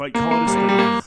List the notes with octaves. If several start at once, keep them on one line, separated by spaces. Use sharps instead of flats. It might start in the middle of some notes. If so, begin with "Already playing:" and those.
A#3
A#3
G3
G3
G3
A#3